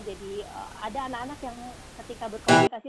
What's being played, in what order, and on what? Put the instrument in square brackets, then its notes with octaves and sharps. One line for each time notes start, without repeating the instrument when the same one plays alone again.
[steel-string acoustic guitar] C3 [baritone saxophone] E3 [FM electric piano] B3 G4 B4